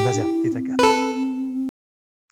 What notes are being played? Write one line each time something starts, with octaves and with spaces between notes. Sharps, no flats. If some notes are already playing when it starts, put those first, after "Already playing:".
Already playing: G4
D4
E4
C4
B4
A4